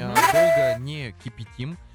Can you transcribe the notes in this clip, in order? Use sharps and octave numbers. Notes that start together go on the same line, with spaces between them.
A5
B5
G5
E5